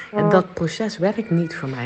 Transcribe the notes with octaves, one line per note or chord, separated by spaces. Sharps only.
G#3